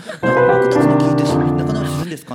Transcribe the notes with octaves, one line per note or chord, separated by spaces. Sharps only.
C2 B2 C5
B4
G4
C2 C3 D#3 D4
F2 D3